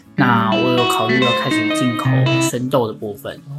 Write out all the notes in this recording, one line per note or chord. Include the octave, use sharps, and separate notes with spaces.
G3
E4
F#4
A3
C5
D#4
D#5
C3
E4